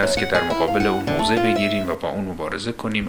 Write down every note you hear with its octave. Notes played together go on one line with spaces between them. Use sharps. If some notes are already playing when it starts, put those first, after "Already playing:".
F#2
F#5
G#4
E4
F5
F#5
D3
A3
F4
E5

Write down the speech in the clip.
است که در مقابل اون موضع بگیریم و با اون مبارزه کنیم.